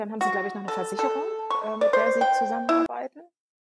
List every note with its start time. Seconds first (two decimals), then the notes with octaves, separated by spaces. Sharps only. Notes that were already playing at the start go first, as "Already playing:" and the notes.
0.21 F#4
0.68 A4
0.99 A4
1.50 C#6
1.81 D5
1.93 C5
2.21 G5
2.69 E4